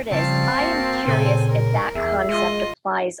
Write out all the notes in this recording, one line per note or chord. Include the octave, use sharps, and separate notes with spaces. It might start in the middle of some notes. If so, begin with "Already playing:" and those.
C#3 F3 G3 C4 F5 A5
A#3 F#4
A#2 C#3 A4 G#5
A#4
E2 G#4 E5
G#3 F4 D#5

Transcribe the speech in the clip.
it is. I am curious if that concept applies